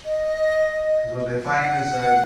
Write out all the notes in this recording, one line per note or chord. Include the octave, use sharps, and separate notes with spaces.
D#5
F#5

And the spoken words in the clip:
Because what they find is that